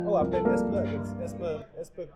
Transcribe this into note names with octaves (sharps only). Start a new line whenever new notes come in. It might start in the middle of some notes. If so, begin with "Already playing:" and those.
Already playing: F3
C2 A#4
A4
G3 A#3 A#4
G2